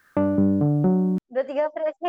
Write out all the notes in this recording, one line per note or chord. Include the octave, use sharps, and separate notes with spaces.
G2 D4
G2
D3
F#3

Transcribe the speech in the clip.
23 April